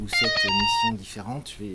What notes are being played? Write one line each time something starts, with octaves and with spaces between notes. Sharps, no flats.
F5
D#5
D#5
A#5
A#5